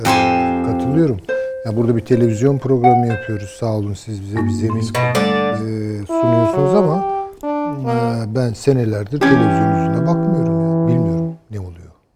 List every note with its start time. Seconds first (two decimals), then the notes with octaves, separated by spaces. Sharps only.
0.05 F2 G4 C5 G#5
1.29 C5
2.11 C5
2.84 F#5
3.10 C5
4.36 G2 A#3 D#4
4.70 C6
4.95 B2
5.15 D3 G3 A3 A4 D5
6.10 E4
6.53 F#3
6.88 G4
7.43 D4
7.85 A#3
9.21 E3 C#4 G4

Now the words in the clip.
katılıyorum. Ya burada bir televizyon programı yapıyoruz. Sağ olun siz bize bir zemin e, sunuyorsunuz ama ben senelerdir televizyon yüzüne bakmıyorum yani. Bilmiyorum ne oluyor.